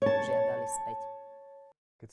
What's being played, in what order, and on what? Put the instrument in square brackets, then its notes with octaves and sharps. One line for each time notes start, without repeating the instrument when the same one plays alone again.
[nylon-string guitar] C#5 A5